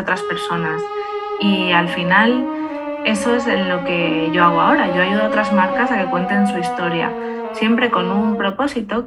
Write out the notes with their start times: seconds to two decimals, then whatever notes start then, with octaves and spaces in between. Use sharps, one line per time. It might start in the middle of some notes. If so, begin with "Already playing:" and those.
0.13 G#4
0.55 G#4
1.41 D#4
1.85 C#4
2.28 D#4
2.70 D4
3.14 C#4
3.99 D#4
4.43 D4
4.86 C#4
5.29 C#4
5.73 C4
6.15 B3
6.58 B3
7.01 A#3
7.44 A3
7.88 A#3